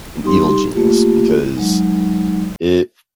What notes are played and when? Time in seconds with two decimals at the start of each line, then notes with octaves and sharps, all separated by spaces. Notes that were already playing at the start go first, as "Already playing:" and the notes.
0.22 G3 D#4 G4 C6
0.75 A3 A#3 F4 G4
1.56 F#3 G#3 D#4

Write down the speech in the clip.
an evil genius, because it